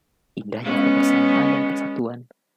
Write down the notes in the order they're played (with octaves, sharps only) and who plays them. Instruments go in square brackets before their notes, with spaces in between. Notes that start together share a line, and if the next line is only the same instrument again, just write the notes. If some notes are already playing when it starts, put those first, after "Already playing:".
[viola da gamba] G#3 B3 C#4